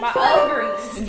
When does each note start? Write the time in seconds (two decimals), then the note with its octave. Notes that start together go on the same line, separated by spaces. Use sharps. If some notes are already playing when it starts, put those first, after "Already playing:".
0.16 C5
0.26 A#5
0.36 D5